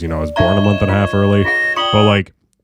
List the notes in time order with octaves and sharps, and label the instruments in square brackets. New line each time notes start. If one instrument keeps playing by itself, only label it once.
[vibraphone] D5
[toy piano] D#4 E5 A#5 [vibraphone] C#5 D#5 [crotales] C#6 G#6 G7
[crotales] E7
[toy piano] F4
[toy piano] F4 G#4 F#5 [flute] A#6
[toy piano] F4 C#6 [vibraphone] D5 G5 [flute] D#6 [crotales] C#7 F#7 G7